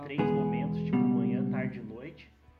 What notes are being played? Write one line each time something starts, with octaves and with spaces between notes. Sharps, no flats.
E2 B2 G#3 B3 G#4
C#2 B2 G3